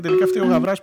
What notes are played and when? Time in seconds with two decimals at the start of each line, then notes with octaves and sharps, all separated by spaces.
0.09 F#4
0.43 B3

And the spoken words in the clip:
τελικά φταίει ο Γαβράς